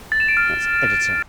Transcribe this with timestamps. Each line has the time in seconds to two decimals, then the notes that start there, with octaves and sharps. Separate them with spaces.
0.12 A6
0.20 E7
0.28 D7
0.37 F6